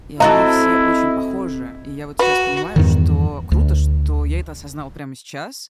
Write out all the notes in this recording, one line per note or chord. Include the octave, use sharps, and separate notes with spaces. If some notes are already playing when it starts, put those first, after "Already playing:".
C4 E4 F#4 A4 D#5 A#5
F#4 B4
E2 G2 D#3
D2